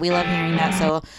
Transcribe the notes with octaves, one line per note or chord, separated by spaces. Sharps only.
A4 G5
F#3 G#3